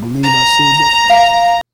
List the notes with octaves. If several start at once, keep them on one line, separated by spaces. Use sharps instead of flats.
A#5
F5